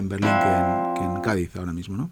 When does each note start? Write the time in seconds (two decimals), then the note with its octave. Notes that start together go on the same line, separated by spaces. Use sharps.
0.22 F3 C4 D4 E4